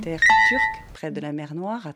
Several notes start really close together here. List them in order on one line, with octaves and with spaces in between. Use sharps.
A#6 B6 A5